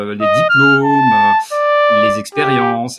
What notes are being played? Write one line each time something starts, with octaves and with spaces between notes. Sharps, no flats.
D#5
F6
A5
D5
G4